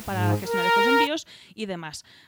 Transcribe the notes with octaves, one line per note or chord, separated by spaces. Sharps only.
G#2
A#4